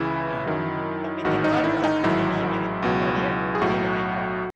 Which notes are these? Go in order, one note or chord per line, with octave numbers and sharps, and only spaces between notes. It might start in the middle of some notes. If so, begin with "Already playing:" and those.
Already playing: C#2 C#3 E3 E4
F#2 D#3 F#3
A1 G#2 D#3 F#4
D#4
E4
D#4
A1 G#2 D#3 F#3 E4
C#2 B2 F#3
G#4
B1 A2 F#3 F#4